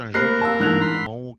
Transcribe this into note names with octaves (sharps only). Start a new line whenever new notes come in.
A#3 G4 A#4 C5 B5 F6 F#6 C7
F5 A5 E6
G#2 E3 D4 F#6 F7
B5 C6